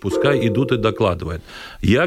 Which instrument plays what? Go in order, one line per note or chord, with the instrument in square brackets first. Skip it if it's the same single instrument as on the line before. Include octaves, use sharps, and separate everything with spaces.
[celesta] E4 F#4 A4 A#4 C5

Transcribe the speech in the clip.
пускай идут и докладывают. Я